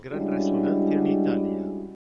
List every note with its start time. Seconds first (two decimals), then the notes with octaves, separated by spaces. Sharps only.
0.11 G3 G#3 C#4 D4 E4 F#4